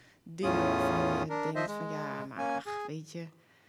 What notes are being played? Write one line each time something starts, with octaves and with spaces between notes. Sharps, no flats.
E2 A2 C#4 F4 D#6
D4 A#4
F3 C5 D#5 E5
G#3
A#3 C#4 G#5
G#4